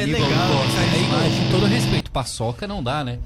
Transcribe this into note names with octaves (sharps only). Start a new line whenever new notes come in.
C2 A2